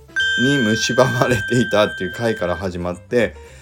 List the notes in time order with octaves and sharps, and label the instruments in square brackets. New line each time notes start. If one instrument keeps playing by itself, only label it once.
[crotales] G6 G7